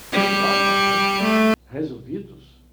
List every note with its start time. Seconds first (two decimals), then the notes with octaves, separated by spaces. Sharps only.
0.13 G3
1.24 A3